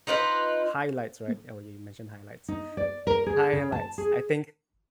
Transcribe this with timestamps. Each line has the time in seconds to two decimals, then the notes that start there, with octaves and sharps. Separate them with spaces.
0.07 D#4 F4 B4 C5
2.48 D#4
2.77 D5
3.07 A#4
3.26 G#4
3.53 C#3
3.72 A5
3.98 G#4